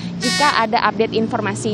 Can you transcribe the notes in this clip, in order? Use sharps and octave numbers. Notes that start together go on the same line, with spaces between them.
F#4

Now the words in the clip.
jika ada update informasi.